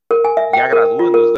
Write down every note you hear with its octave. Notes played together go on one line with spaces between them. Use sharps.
A#4
G#5
E5
G5
A#4
F4
A#4